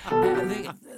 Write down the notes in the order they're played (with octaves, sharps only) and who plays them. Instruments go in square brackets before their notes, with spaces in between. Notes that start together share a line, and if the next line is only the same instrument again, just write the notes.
[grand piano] B2 G3 A4
F#4
G4